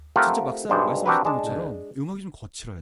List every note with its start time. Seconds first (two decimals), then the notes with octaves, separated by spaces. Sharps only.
0.16 A3 C4 F4 G4 A#4 F#5
0.69 B1 G2 G#3 C5 D5
1.06 C4 D4 F#4 G4 A#4 B4
1.25 G#3 D4 A5